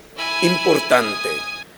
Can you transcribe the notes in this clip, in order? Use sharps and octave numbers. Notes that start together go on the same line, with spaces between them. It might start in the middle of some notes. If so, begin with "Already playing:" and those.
E4 G#5
G#5 D#6